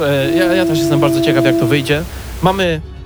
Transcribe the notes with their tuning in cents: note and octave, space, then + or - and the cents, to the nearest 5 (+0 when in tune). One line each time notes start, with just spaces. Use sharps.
E4 +15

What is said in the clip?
E, Ja, ja też jestem bardzo ciekaw, jak to wyjdzie. Mamy